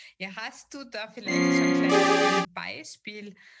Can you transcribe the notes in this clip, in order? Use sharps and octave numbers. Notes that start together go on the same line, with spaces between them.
F3 B3 C#4 C7
G4 G#4 D5